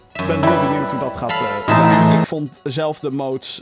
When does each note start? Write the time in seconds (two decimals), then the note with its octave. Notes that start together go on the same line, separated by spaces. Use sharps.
0.15 F#2 E5
0.43 G3 E4 B4
1.29 A4 F5 B5
1.68 A2 E3 G#3 C4 D#4 E5 A5
1.90 E3 G#4 A4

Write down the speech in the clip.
Ik ben heel benieuwd hoe dat gaat eh, zijn. Ik vond zelf de modes...